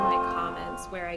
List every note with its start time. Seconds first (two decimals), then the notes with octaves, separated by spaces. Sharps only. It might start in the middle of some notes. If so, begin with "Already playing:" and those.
Already playing: F3 A3 C4 F4 D#5
0.11 F5
0.31 F5